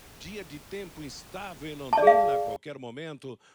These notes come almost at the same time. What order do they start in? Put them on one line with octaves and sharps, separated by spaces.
A5 D5 G#4 F5